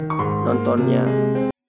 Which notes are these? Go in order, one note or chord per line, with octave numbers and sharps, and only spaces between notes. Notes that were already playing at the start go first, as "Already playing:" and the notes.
Already playing: D#3
C#6
G#2 C6
A#3
C3
G#3
C4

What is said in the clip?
nontonnya